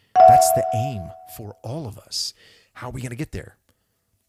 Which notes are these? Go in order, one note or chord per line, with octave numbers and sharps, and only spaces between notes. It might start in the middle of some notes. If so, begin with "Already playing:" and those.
E5 F#5